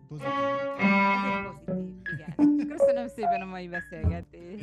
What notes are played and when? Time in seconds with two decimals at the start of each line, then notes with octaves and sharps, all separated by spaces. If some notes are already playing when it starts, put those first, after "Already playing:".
0.18 C#4
0.78 G3
1.68 F#3
2.06 G#6
2.39 D4
2.80 C#5
3.23 F5
3.36 D#7
3.74 G#6
4.04 F2